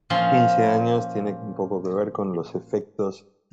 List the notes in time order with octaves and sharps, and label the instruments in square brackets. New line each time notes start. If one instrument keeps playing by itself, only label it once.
[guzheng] A#2 F3 C#4 C6